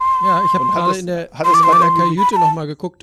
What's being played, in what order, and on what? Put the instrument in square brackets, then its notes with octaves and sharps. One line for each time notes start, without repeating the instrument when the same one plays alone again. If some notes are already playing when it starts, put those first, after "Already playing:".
Already playing: [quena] C6
C6
D6
C6
D6
C6
B5
B5
A5